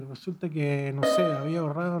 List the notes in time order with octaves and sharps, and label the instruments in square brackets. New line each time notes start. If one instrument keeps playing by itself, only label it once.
[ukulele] D#5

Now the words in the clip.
resulta que, no sé, había ahorrado,